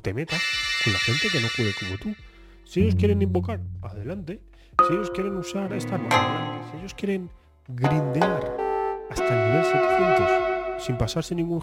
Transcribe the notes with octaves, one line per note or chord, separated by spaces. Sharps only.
D6 E6 F#6 A6 A#6 C7
F#2 F3
F4 C5 D#6
A#2 D#3 B3
D3 C4 G#4
B2 F3 F#3 G#3
G#3 C#4
G4 A4
F#4 E5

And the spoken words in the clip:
te metas con la gente que no juegue como tú. Si ellos quieren invocar, adelante. Si ellos quieren usar esta arma, adelante. Si ellos quieren grindear hasta el nivel 700 sin pasarse ningún